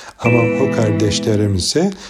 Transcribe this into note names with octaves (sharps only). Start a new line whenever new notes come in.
A#2 E3 G#3 B3 B4 D7 E7